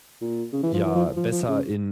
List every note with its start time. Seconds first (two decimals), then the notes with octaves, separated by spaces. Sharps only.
0.21 A#2
0.53 C#3
0.63 E3
0.74 F3
0.85 E3
0.95 F3
1.17 F3
1.31 F3
1.48 C#3